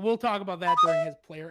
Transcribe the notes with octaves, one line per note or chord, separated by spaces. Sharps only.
B5
D#6
E5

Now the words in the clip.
we'll talk about that during his player